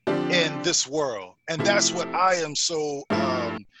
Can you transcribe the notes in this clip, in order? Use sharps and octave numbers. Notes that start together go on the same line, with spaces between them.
D3 F3 C4 G4 D5
C3 F3 A3 E4
G2 F3 A3 E4